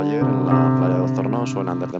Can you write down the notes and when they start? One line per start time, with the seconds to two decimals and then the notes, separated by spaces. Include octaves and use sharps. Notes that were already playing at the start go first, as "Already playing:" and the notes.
Already playing: D3
0.21 C3
0.51 C3